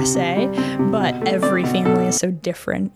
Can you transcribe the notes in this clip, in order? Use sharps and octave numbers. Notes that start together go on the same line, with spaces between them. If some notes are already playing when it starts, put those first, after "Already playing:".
Already playing: C3 C4
C3
G3
C4
C3
B2
A3
C4 D5
B2
B2 A4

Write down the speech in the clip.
sa but every family is so different.